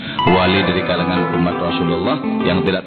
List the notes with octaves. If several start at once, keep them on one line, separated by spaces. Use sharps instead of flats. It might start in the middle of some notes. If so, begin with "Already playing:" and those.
B5
B3 F5 A5
E3
C5
E3 B4 D5
B3
E3
B3 F4 A4
B3 F4
E3 G4
C4 G4
C4
C4
A3
D3 G4